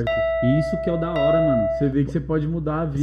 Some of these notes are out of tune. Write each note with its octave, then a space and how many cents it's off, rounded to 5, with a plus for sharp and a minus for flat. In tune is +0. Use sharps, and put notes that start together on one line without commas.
E5 -5
E5 +0